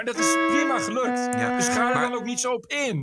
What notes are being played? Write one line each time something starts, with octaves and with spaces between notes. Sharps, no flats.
E4 C#5
B3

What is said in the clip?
En dat is prima gelukt. Ja, dus ga er maar- dan ook niet zo op in.